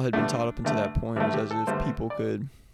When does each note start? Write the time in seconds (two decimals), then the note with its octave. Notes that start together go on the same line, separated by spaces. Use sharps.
0.13 G2 D3 A3 D4
0.65 G2 D3 A3
1.16 G2 D3 A3 E4
1.34 G4
1.51 A4
1.67 G2 D3 A3 C5
2.10 D5